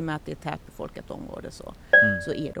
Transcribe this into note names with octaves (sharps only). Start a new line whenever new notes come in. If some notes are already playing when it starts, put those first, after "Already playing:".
D5